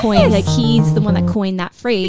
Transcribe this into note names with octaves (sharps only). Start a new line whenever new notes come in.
F#2 F3
D#3
D3
D#3
F#2 F3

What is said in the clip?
coin. Like he's the one that coined that phrase.